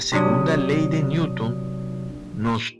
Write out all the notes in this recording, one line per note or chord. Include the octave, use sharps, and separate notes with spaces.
C3 F#3 D4 D#6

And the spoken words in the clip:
segunda ley de Newton nos